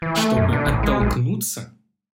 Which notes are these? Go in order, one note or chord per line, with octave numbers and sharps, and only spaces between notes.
E3
A3
F#2
D3
A1
G#3
B1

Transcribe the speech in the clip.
чтобы оттолкнуться,